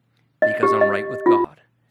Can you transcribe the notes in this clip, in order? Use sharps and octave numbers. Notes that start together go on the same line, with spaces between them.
D#5
G4
D#5
F4